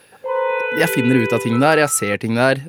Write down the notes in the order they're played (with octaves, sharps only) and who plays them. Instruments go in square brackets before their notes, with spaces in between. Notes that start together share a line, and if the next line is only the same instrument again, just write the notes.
[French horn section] A4 B4 [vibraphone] C5 A#5 C6
[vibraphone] G4
E6